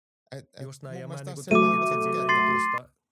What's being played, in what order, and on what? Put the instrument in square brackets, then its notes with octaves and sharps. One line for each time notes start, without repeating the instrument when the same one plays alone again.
[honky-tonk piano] F#3 A3 [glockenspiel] D6 D#7
[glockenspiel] C6 A6 C7